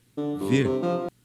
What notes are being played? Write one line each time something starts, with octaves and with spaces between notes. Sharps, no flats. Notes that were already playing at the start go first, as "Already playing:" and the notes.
D3
G2
C3
F3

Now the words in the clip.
ver.